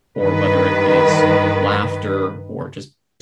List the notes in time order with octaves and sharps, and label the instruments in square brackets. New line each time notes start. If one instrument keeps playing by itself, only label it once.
[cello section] G2 D#3 B4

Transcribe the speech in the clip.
or whether it is laughter or just